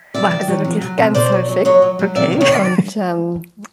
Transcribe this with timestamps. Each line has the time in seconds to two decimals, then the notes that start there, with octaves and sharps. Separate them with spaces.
0.14 C3 D5 E5
0.31 D#3
0.48 F#3
0.64 C3
0.81 F#3
0.98 C3
1.14 B2 C5 D5
1.32 F#3
1.49 F#3
1.65 F#3 C#5 D#5
1.82 F#3
1.99 F#3
2.15 C3 D5 E5
2.33 D#3
2.41 C#5 D#5
2.49 C3